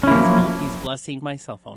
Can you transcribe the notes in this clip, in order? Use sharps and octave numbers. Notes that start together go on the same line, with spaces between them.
F3 F#3 A#3 C#4 E4